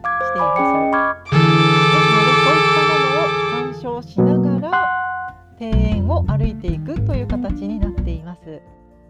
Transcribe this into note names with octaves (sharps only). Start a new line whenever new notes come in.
F5 D6 G#6
C5
D5 G#5 B5 D6
C#4 G#4 G5 C#7
D#5
B5 C#6 D6 F6 G#6
D3 E3 G#4 A4 D6
B2 F#3 A#3 B3
F#5 C6 F#6
B1
F2
C#3
A3
D#3
G#1
G#2
B3
D4
F4
B1